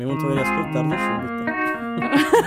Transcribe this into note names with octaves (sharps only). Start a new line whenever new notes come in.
D#3
G#3 C4 F4 G#4
D#3
G#3 C4 F4 G#4
A#3
D#4 F#4
A#3
D#4 F#4